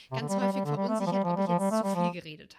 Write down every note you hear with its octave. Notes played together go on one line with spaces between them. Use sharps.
C3
D3
G3
G3
G3
D3
G3
A3
G3
F3
G3
F3
G3
F3
G3
A3
G3
F3